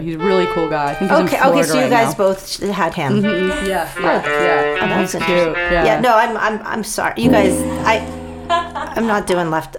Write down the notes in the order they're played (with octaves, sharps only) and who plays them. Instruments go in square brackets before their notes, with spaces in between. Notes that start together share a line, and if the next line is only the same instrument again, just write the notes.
[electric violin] A4
D#5 G5
D5
[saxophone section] D4
F3
D3
F#3
E3
F3
[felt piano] E2 C4 D#4